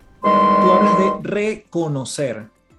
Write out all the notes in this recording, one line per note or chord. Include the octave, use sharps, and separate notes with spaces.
E2 D#3 G3 G#3 C6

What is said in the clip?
tú hablas de reconocer,